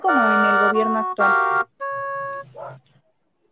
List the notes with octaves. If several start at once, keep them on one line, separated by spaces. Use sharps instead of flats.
A#4 D5 F#5
F#4
F#4 G4 A#4 F5
C#5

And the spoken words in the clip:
como en el gobierno actual.